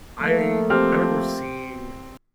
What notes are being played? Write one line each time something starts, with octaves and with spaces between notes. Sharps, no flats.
F3 A3 A#3
C4 G4 F6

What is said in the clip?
I I remember seeing